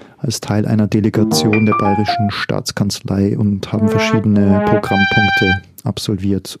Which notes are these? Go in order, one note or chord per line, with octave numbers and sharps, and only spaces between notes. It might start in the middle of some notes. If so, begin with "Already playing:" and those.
A2
D#2
D7
D6
G#5
F5
A3
G#3
G5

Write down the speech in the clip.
als Teil einer Delegation der Bayerischen Staatskanzlei und haben verschiedene Programmpunkte absolviert.